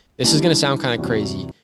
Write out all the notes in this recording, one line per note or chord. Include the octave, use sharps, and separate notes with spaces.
E3 G3 D4
E2 C3 F#3